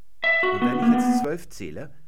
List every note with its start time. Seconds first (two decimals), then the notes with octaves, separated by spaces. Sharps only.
0.24 E5
0.43 F#4
0.62 B3
0.82 A#3
0.94 B3